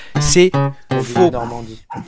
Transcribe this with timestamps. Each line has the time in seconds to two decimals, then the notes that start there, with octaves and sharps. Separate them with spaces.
0.16 D3
0.54 C#3
0.91 C3
1.15 A#2